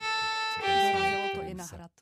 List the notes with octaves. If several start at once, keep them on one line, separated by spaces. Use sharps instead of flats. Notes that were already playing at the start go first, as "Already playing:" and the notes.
Already playing: A4
G4
G4